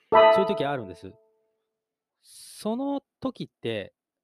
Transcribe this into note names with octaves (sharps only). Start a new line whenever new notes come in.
A4 E5 B5 D#6